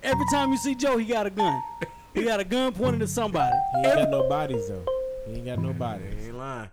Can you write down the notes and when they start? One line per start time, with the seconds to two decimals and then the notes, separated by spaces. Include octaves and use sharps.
0.12 E2 B2 F#3 A#5
0.20 B5
0.28 A#5
1.40 A5
1.48 A#5
2.83 G2 D3 F#3
3.40 F#5
3.52 G5
3.74 F5
3.85 E5
3.97 D#5
4.13 C#5
4.20 C5
4.54 A#4
4.87 C5
5.55 G#2 E3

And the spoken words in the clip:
Every time you see Joe, he got a gun. He got a gun pointed at somebody. He ain't Every- got no bodies though. He ain't got no He bodies. ain't lying.